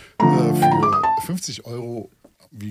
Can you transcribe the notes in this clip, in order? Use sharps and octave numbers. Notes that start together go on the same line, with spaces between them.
D3 F3 A3 A#5
G5
A#5
D6
D#6
A5